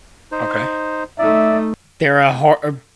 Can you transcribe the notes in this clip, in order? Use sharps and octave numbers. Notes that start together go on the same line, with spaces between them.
D#4 C5
A3 D#4 D5 E5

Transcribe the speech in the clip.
okay They're a, har-